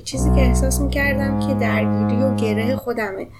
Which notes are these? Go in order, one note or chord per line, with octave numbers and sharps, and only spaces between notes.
B1
G#2